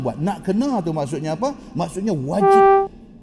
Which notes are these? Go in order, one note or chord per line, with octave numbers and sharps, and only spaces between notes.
G4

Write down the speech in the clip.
buat. Nak kena tu maksudnya apa? Maksudnya wajib